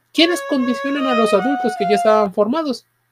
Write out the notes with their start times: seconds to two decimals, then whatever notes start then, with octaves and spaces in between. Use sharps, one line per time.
0.19 C#5
0.59 C#5
0.99 D#5
1.39 F#5
1.78 F5